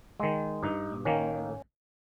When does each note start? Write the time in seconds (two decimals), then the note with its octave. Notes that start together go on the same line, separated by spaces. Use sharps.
0.20 D#3 G#3
0.63 G2 D#4
1.05 D#3 A#3 C#4